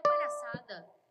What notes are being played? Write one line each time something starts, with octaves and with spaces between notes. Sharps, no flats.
D5